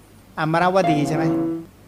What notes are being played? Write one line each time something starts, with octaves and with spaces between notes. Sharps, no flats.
E2 C#3 F5
E3